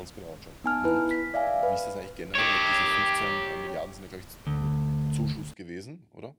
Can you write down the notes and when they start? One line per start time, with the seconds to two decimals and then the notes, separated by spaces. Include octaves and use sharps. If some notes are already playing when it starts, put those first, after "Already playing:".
0.64 B3 D#4 G#5 A5 F6
0.84 E4 B4
1.11 B6
1.34 D5 E5 F5 G#5
1.63 B4
2.35 G4 C#5
4.47 D2